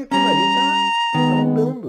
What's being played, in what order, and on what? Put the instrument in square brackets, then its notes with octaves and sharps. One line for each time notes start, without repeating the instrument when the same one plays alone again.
[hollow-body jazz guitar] G3 C#4 [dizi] A#5
[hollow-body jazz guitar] D#3 [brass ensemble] G#3 B3